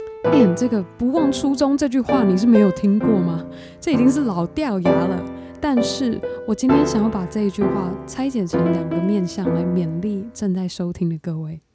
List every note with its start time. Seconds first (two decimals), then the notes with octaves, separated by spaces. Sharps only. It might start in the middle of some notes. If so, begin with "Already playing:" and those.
Already playing: A4
0.24 A2 E3 B3 B4
0.32 A4
0.40 B4
1.17 E2 C3 G3 C5
2.08 E2 C3 G3 D5
2.55 C5
3.00 F2 D3 F3 C4
3.93 F2 D3 F3 C4
4.85 F2 C3 G3 B3 D5
5.77 F2 C3 G3 B3 D5
6.23 B4
6.69 D2 C3 F3 B3 A4
7.61 D2 C3 F3 B3 G4
8.53 F2 E3 B3 F4
8.66 E4
8.91 E4
9.45 F2 E3 B3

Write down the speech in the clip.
：“哎，这个不忘初衷这句话你是没有听过吗？这已经是老掉牙了。”但是我今天想要把这一句话拆解成两个面向来勉励正在收听的各位。